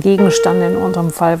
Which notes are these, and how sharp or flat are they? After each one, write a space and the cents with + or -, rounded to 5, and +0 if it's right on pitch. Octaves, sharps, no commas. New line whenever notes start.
A#4 -20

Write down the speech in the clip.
Gegenstand, in unserem Fall